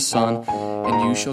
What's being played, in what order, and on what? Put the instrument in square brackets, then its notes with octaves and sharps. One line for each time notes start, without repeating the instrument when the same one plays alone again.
[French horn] A#2 [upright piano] G5
[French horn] G#2 [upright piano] G#5
[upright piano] C6
A#5
C6